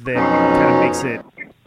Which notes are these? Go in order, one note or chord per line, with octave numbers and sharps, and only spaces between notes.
F2 B2 F#3 C#4 D#4